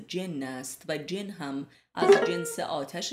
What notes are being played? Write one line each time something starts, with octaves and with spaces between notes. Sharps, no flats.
F#4
G4
C#5
A#4